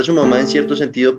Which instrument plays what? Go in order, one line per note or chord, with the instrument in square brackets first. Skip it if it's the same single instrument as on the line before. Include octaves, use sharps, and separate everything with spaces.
[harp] A3 G4